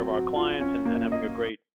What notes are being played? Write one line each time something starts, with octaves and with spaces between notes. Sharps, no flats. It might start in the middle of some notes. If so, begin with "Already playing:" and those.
Already playing: F#3 C4
F#3
F4
C#4
A#3
D#5